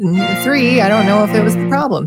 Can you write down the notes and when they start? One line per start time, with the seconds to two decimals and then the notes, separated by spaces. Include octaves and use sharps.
0.15 A#2 F3 F5
0.53 A#2 F3
0.89 A#2 F3 G5
1.26 A#2 F3